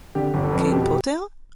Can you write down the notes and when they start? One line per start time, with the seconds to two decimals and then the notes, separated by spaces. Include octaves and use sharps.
0.15 D3 G4
0.34 G1
0.44 A4
0.52 F2 B4
0.61 A4
0.72 B2 G4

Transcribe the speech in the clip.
כן, פוטר?